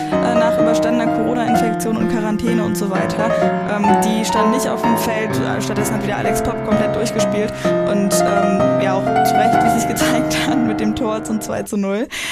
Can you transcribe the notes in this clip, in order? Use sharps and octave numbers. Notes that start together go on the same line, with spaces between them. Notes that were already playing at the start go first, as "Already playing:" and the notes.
Already playing: D#3 F#5
F#2 D#5
D#5
D#3 D#5
D#3 F5
F#5
F3 F5
F3
F3
A1
C#5
D#5
F#3 F5
A5
F#3 F#5
A#5
A3 C6
A1 A#5
C3
C#2
A3 F5
C#2 D#5
C2 D#5
F3 D#5
F3 D#5
F5
D#5
F5
D#5
C3 D#5
A3 F5
F#5
F5
F#5
F5
D#2 F#5
F5
D#3 D#5
D#3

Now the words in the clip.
äh, nach überstandener Corona-Infektion und Quarantäne und so weiter, ähm, die stand nicht auf dem Feld, äh, stattdessen hat wieder Alex Popp komplett durchgespielt und ähm, ja auch zu Recht, wie sich gezeigt hat, mit dem Tor zum 2 zu 0.